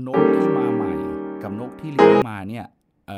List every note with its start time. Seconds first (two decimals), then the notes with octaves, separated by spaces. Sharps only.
0.14 D#3 G3 A#3 C#4 G4 A4
1.99 E3 G#3 C4 G#4 A#4